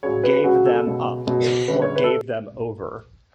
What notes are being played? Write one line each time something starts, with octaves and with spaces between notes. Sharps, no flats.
C#2 C#3 F#3 C#5
B4
C#2 C#3 F#3 F#4
A4
C#2 B2 F#3
C#2 B2 F#3
G1 F#2 C#3 B4
C#5
B4
A4